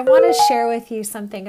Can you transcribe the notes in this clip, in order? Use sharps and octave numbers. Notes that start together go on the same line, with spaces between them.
C5
A#4
F#5
G#5